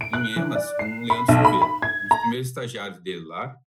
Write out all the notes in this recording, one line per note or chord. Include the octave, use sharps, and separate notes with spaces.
D7
F#6
E3
D5
C7
B5
B1
B5
B5
G#6
A#5